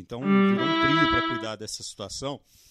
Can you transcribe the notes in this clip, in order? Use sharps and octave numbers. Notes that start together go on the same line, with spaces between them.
G3
E4